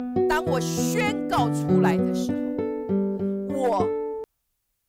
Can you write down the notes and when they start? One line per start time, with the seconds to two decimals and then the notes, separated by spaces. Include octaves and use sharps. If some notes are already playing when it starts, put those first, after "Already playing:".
Already playing: B3
0.16 F#4
0.47 E3
0.77 B3
1.07 D4
1.37 D3
1.69 F#3
1.98 B3
2.29 D4
2.58 A4
2.89 G3
3.19 G3
3.49 D4
3.80 A4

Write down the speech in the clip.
当我宣告出来的时候，我